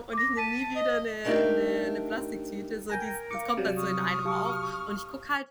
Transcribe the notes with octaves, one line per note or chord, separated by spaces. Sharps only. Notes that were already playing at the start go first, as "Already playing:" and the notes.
D6 A#6
A5 B6 D#7
D#5
A3 D4 D#4 F#4 G4 A#4
A#4 G5 G#5 A#5
F5 D6 C#7
C3 F#3 G3 D5
C#6 D#6 F6
G4 F5 A5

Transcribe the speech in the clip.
und ich nehme nie wieder eine, eine, eine Plastiktüte. So dies, das kommt dann so in einem auf und ich gucke halt,